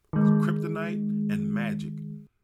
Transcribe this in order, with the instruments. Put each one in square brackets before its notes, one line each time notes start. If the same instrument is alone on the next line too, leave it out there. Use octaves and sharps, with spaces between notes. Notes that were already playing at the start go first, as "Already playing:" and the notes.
[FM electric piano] D#3 G#3